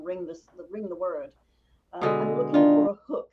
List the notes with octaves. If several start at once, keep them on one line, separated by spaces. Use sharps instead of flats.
B2 D3 G#3
D#3 D4 F4